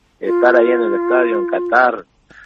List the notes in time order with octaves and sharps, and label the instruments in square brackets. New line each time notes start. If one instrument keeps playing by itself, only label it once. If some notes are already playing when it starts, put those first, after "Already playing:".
[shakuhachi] F4